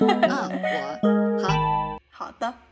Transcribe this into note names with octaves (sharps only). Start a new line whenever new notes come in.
G#3 B3 A4
F#3
D#5 F#5
G#3 G#4 A#4
G#1 D#3 G5 A5 B5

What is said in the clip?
嗯，我好好的，